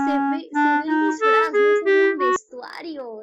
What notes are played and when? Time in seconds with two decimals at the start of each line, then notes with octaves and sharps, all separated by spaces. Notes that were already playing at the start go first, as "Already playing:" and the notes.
Already playing: C#4
0.55 D4
0.87 D#4
1.20 A4
1.54 G#4
1.86 G4
2.19 F#4